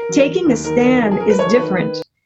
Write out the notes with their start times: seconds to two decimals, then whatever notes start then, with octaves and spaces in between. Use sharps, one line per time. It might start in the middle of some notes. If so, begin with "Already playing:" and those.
Already playing: A#4
0.09 F#3
0.27 F#3
0.46 D#2
0.64 D#3 A#4
0.83 F#1
1.02 F#3
1.11 G#4
1.20 F#3 A#4
1.30 B4
1.39 F1 C#5
1.57 D#3 B4
1.76 D#3 B4